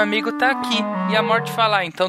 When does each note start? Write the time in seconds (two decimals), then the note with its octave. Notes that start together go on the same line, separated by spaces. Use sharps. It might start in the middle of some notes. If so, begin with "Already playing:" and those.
Already playing: D4
0.52 B3
0.73 G#3
0.94 F#3
1.15 D#3
1.36 D3